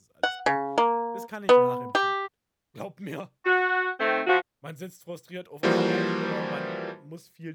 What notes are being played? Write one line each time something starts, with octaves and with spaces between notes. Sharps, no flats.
F#5
C#3
A#3
B3
G4
F#4
D#3 A3 C4
F3 F#4
E3 F3 G3 A#3 F#4 C5